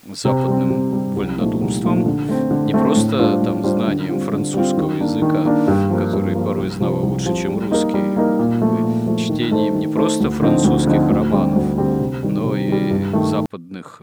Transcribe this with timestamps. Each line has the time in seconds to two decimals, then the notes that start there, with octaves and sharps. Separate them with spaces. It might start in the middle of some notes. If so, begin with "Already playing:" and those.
0.25 C3
0.48 G3 C4
0.70 C3
0.93 G3 C4
1.16 C2
1.38 A#2 F3 A3 D#4
1.62 C2
1.84 A#2 F3 A3 D#4
2.06 D3
2.29 A3 C4
2.51 D3
2.74 A3 C4
2.96 A2
3.18 G3 D4 F4 C5
3.42 A2
3.64 G3 D4 F4 C5
3.87 D3
4.09 G3 C4 F4
4.33 D3
4.54 G3 C4 F4
4.77 D#3
5.00 A#3 D4
5.22 D#3
5.45 A#3 D4
5.68 G2
5.90 F3 A#3
6.13 G2
6.35 F3 A#3
6.57 C2
6.80 C3 F3
7.03 C2
7.26 C3 F3
7.48 G3
7.71 A#3 D#4 A#4
7.94 G3
8.16 A#3 D#4 A#4
8.39 A#2
8.62 F3 A3
8.84 A#2
9.06 F3 A3
9.29 D#3
9.51 A3 D#4 A4 C5
9.74 D#3
9.97 A3 D#4 A4 C5
10.20 D2
10.42 D3 F3 C4 D#4
10.64 D2
10.87 D3 F3 C4 D#4
11.10 D2
11.32 D3 G3 C4 G4
11.56 D2
11.78 D3 G3 C4 G4
12.00 C3
12.23 D#3 G3
12.45 C3
12.68 D#3 G3
12.91 G2
13.13 D#3 A3